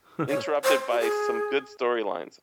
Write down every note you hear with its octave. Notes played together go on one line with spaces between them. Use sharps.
C#5
C5
F#4
G#4